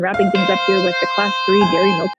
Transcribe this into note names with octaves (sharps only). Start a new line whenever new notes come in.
F5
C5
G#5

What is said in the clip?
wrapping things up here with the class three dairy milk